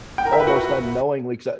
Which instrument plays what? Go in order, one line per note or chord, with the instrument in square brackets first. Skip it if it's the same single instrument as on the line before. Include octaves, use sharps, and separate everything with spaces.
[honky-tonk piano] G5
A#4
E5
B4
F#4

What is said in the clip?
almost unknowingly